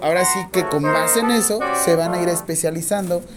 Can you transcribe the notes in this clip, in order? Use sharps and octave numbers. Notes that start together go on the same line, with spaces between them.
B2 F#5 A#5 C6
G#2 A3 F#4 A4 A#4 C#5
A#3 D#4 A#4 C5
C3 B3 A4 A5
C#4 F#4 G4 C5 D5
G3 A3 F4